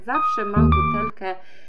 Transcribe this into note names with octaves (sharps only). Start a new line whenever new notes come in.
D#6
D#2
D6